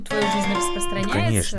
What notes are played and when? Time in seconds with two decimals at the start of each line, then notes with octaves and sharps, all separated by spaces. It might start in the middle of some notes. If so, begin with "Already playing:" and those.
0.10 C#4
0.22 A3
0.33 D4
0.44 A#3
0.55 F4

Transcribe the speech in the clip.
твою жизнь Ну, распространяется. конечно,